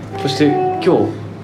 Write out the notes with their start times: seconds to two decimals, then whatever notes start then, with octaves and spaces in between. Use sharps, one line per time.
0.12 G4
0.44 F#4
0.75 E4